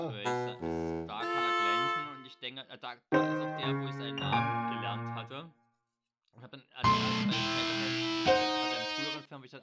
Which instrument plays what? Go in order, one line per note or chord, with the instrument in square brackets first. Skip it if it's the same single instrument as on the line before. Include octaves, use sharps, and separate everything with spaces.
[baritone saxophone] B2
E2
[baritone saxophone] F4 [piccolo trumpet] A4
[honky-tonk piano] D#3 C5
C#3
F#1 F7
A#2 G#5 D7
[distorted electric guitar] B1 A3 [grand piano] C6
[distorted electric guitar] E4 G5
[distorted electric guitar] D#4 [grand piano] C5 F#5